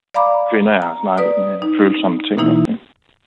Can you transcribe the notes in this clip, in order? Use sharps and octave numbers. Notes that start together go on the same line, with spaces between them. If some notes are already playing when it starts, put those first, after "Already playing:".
D5 F5 A#5 B5 D6
A#5
B4 D5 D#6
D#4
B2 E3 A#3 D#4 E4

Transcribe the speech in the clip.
kvinder, jeg har snakket med følsomme ting om. Ikke?